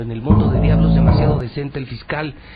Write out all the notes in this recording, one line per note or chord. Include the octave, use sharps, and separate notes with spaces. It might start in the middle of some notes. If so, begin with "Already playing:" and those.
D#1 G#2 A3
A1
F1 D2 G#2